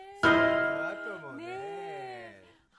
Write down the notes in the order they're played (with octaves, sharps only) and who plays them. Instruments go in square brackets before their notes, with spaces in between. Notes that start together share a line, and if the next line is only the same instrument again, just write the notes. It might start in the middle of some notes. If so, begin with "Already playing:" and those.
[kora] E4 C5 D#5 [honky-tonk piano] F6